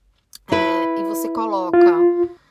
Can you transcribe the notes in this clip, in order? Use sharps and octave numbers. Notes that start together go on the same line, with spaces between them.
E4 B4
F4